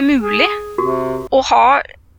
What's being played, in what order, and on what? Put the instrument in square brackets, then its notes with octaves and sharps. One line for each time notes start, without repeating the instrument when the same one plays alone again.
[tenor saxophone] G#4
[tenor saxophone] C3 [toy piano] F#4 G4 A#4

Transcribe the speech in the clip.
det mulig å ha